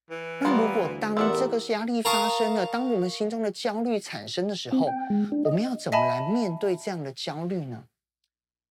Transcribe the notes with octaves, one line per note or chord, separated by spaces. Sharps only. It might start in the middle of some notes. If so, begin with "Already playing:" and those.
E3
G3 B3 F4 A#4
D2
E2 A2 F3 D4 G4 A#4 E5 F#5
A#4 F5 A5 A#5 C#6 D#6
C4
G5
G#3
D4
D#5
D#5 E5 G#5 A5 B5